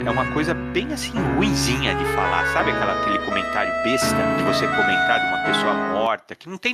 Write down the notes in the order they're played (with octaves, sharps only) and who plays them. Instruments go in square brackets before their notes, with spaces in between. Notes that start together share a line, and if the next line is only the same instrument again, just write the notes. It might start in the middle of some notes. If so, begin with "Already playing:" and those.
Already playing: [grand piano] C#2 B2 F#3
[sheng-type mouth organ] C#5
[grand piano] C#2 C#3 F#3 C#4
[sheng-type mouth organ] G#4
A4
B4
C#5
[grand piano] B2 A3 E4 G#4 B4 [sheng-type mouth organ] D#5
[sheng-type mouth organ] D#5
E5
[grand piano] E2 C#3 F#3 A3 D#4
[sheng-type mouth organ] D#5
E5
F#5
[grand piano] D#3 G#3 C#4 [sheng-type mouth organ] E5
[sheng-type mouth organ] D#5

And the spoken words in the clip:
É uma coisa bem assim ruinzinha de falar. Sabe aquela, aquele comentário besta de você comentar de uma pessoa morta que não tem